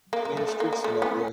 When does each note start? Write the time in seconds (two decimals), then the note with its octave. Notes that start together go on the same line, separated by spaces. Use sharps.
0.13 A#3
0.25 A#3
0.37 A3
0.48 A3
0.60 A#3
0.73 A#3
0.84 A3
1.02 B3 C#4